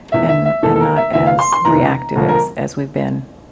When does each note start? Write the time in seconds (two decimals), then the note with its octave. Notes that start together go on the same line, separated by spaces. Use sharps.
0.12 E1 E2 E3 E5
0.29 E5
0.45 E5
0.63 E1 E2 E3 A4
0.76 A4
0.80 A#4
0.97 E5
1.13 F1 E2 E3 E5
1.27 F5
1.39 C6
1.52 C6
1.65 F1 E2 E3 A#5
2.15 E1 D2 D3 F3
2.28 A#4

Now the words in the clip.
and, and not as reactive as, as we've been